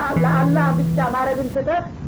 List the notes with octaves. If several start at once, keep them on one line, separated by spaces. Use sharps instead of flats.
E3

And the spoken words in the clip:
ለአላህ ብቻ ማድረግን ትተህ